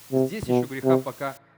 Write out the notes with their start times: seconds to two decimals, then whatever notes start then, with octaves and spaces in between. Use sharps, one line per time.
0.12 C3
0.48 B2
0.85 C3